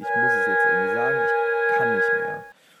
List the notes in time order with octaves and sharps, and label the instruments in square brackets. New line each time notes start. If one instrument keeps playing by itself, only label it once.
[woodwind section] A#4 B4 C#5 G#5